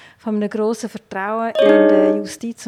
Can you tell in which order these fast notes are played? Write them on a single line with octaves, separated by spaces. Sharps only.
D#5 C#5 G#4 D4 D#4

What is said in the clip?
von einem grossen Vertrauen in den Justiz-